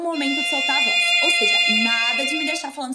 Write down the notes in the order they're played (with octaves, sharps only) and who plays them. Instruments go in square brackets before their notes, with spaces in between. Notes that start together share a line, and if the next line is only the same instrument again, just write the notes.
[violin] F5 D#7